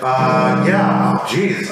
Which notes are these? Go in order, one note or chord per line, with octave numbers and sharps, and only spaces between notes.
C3 D#3 F3 G3 A3 A#3